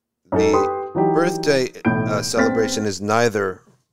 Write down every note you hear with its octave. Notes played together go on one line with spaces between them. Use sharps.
F#2 D#4 A4
G4 B4 C6 D#6
E3 F#3 D#4 G4
B1 A2 E3 E4 G6 D7
A#1 B3 C4 F6 A6 B6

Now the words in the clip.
The birthday uh, celebration is neither